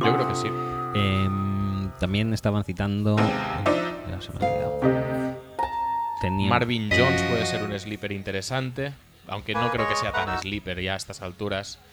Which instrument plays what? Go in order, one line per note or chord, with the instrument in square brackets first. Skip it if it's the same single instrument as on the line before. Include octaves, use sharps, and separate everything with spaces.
[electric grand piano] C3 [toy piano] D4 C6 D6 [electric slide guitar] F4 A4 F#5 [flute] D#6
[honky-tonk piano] D#2 C3 G#3 B3 C4 D#4
F3 D4 D#4 C5 D5 E5
[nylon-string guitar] D2 F5
[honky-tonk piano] C3 G4 D#5
[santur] A5 A#5
[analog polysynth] F#2 [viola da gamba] F3 F#4 [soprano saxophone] D#5 [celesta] B6 F#7
[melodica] A#3 B4 G#5
G#3 C#5 D#5 C#6
A3 B4 F#5 A#5
D#4 F#4 E6